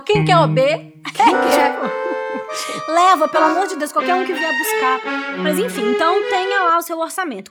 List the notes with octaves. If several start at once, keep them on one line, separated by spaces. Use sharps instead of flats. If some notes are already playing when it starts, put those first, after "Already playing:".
D#3
C4 D4 A#4 B4 F#5
A4 C5
D#5 D6
D#4 E4 F#4 C#5 D6 F6
C4
A#5
A4
C#4
F#3
G#4
B4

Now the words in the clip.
Quem quer OB? Quem quer? Leva, pelo amor de Deus, qualquer um que vier buscar. Mas enfim, então tenha lá o seu orçamento.